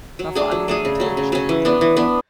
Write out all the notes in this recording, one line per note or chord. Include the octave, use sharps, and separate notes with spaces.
F#3
A3 D4 G#4
F#3
A3 D4 G#4
C#3
F#3 C#4
C#3
F#3 C#4
E3
B3 D4
E3
B3 D4